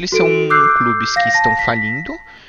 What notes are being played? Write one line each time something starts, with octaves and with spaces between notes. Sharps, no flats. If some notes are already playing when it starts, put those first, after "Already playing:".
F#4 A4 D7
D6 E6 F#6 G6 C7
F5 A#6
A5 A#6
B6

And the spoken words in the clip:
eles são clubes que estão falindo